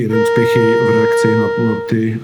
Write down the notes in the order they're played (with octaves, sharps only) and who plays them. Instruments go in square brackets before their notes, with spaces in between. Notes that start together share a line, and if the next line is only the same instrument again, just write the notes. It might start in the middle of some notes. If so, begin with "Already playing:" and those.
[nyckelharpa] A#4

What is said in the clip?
i neúspěchy v reakci na, na ty